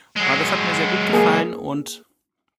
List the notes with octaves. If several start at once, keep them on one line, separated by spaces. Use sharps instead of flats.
F#3 G#3
A#3 G#4